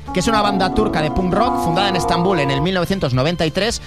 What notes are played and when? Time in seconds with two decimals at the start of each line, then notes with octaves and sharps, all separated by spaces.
0.08 C#4
0.26 C#3
0.41 B2
0.72 A2
0.87 B3
1.10 F4
1.32 B3
1.45 C#4
1.74 D6
1.91 A#4
2.03 F3
2.34 B5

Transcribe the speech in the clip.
que es una banda turca de punk rock fundada en Estambul en el 1993